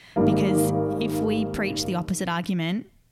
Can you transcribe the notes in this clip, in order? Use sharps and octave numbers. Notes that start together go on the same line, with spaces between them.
G#1 G#2 G3 A#3